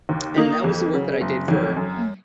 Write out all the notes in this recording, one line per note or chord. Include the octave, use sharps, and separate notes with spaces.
D#2
D#3 A#3 D#4
F2
C#3 F#3
F#1
F2 D#3 F#3
F#2